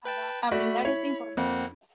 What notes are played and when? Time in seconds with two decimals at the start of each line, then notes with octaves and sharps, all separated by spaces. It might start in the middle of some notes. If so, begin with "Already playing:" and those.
0.05 B4 G5 A5
0.51 A3 F#4 D5 B5
0.85 E4 C#5
1.37 F2 A#3 C4 F#5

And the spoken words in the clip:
a, brindar esta información,